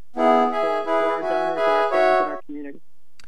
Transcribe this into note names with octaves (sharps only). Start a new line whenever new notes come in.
B3 E4 G#4
G#4 E5 G#5
E4 G#4 B4
F#4 E5 G#5
G#4 B4 E5 G#5
F#4 C#5 E5